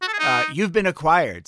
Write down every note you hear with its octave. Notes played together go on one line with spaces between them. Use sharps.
F#4
A4
G#4
D#4